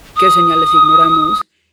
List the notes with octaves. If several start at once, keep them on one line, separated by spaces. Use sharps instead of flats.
D#6